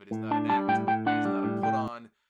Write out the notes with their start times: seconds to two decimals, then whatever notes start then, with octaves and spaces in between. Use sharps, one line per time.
0.11 A2
0.31 D4 A5
0.49 G3 A5
0.68 A2 G5
0.87 A2 G5
1.06 D4 F#5
1.25 G3
1.44 A2
1.63 A2 G5